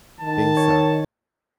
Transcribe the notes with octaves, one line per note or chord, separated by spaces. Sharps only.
D#3 A5
C#5